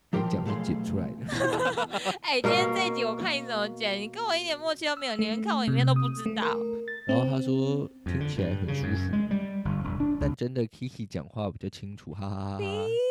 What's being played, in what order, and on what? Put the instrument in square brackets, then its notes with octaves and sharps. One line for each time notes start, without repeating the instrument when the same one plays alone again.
[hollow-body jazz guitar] F3 G4 A#4 C5 G5 C6
B1 A3 G#4 F5 C6
B2 E3
[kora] B2 A#3 A#4
[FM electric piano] E6
A3
C3
D#6
A3
A#4
A6
C4
[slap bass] F2
D3
G2
C#3
F#2
G#3
G3
G1
E1
D4
C#2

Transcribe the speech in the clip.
跟你讲是剪出来的，哎、今天这一集我看你怎么剪，你跟我一点默契都没有，你连看我影片都不知道。然后他说听起来很舒服，但真的 Kiki 讲话比较清楚，哈哈哈哈哈。